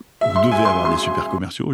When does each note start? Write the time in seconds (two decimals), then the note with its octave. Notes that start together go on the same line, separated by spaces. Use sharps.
0.21 E5
0.36 C6
0.51 G#5
0.65 C6
0.85 C6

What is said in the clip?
vous devez avoir des super commerciaux.